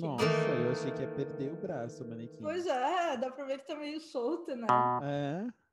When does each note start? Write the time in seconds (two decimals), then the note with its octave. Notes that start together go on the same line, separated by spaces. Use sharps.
0.18 D#3 E3 A3 A#3 D#4
4.69 B2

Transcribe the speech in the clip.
Nossa, eu achei que ia perder o braço o manequim. Pois é, dá pra ver que tá meio solta, né? É.